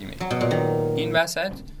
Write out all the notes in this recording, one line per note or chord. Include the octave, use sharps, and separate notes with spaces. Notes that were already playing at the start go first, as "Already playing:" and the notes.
F#3
B2
A#2
D#3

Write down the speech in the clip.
ایمیل. این وسط